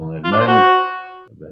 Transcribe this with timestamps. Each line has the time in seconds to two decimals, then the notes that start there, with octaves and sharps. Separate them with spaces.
0.24 F4
0.32 D4
0.40 C5
0.47 F#4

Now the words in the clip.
en Allemagne, bah,